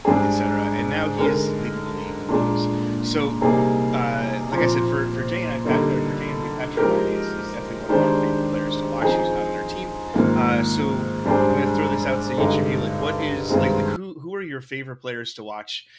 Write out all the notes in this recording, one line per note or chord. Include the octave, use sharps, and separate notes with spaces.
G#2 G3 D4 G#4
D3 G#3 D#4 A#4
A#2 G#3 D4
C3 G3 A#3 D#4 G#4
A#2 F3 C4
D3 G3 A#3 D#4
F3 G#3 D#4 G4 A#4
D#3 G#3 D4 G4 C5
F3 C4 D#4 G#4 C5
G#2 D#3 A#3 F4
G#2 G3 D4 G#4 C5
G2 D3 G#3 D#4 G4
G2 D#3 G#3 C4